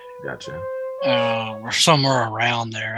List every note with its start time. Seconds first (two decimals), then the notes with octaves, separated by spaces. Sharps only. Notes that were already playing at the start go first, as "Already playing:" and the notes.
Already playing: B4
0.45 C5
1.00 C#5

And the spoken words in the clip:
gotcha. um, or somewhere around there.